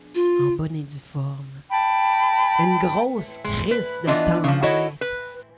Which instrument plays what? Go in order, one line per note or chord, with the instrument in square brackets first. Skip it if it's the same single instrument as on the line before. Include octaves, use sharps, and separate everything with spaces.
[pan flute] F4
[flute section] G5 A5 B5
[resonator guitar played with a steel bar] G#3
B4
E3 B3 D4 F4 D#5
C#3 F3
E4 F#4 A4 C#5 D#5
B4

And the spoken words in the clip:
en bonne et due forme. Une grosse crise de tempête.